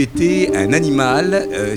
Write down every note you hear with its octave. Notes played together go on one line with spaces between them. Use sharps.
D4
D#4
G4
G4
G4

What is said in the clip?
étais un animal, euh,